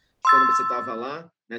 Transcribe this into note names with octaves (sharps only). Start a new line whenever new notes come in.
C6 E6 A6